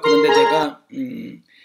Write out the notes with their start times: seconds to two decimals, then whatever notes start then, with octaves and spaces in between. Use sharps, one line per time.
0.04 A#4 C6
0.28 G#4 A#5
0.37 A#4
0.45 G#4